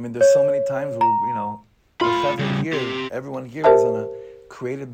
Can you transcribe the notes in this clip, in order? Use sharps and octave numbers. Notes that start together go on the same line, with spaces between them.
C#5
A#5
A3 F4 B5
C#3 G3
C4 G4
G4 A#4 C5 E5 A5